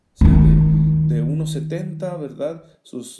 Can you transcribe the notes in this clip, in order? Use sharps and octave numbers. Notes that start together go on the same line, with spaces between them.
D#3 E4